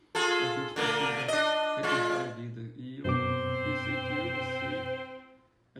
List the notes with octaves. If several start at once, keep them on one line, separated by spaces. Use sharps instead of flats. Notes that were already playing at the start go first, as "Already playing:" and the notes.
F4 G#4 A4
D3 A3 A#3
D4 D#5
G#3 F4
F#2 B2 C4 C5 D6